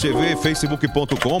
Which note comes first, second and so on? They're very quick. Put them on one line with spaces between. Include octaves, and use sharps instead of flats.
D#4 A#4 F#4 D4